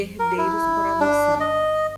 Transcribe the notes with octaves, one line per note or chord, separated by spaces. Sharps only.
A#4
E4
D4
D#5